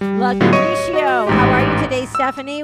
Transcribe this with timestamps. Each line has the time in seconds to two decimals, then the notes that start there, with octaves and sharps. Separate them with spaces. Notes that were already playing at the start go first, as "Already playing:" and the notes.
0.01 G3
0.40 A2 D3 F#3 G3 B3 F4
0.53 C#5 D#5 C#6 D#7
0.93 F#4 D#5
1.27 A1 G#2 G4
2.15 E6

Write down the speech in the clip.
Locricchio. How are you today, Stephanie?